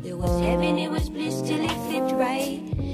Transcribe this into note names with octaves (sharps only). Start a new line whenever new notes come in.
F3
C3
A#3
C4